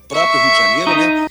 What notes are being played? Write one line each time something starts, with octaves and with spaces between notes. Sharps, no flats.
E5 C#6
D#4 D#5